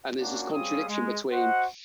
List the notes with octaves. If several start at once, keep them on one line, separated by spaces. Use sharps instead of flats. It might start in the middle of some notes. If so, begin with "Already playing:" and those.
A#3 C#4 D4 F4 F#4
G3 C4 C#4 G#4 F5 D#6
G#3
F#4 C5 D#5 F#5